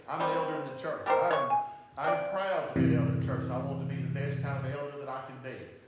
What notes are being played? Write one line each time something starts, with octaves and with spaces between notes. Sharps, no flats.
G3 C4
G3 G4 A#4 C5
C#5 C#6
G#5
C4 D5
F#2 A2 C3 E3